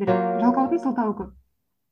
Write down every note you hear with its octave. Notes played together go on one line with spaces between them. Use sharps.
F#3 A#3 F4 G4